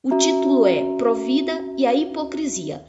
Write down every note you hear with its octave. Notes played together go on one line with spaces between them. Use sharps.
C#4 F#4 E5 A#5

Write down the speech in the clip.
O título é Provida e a Hipocrisia.